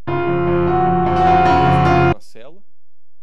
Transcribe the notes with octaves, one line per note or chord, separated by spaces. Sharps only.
C#3 F4
F2
F2
F2 F#4
F2
F2
F#4
C#3 F4
C#3
F2
C#3 F4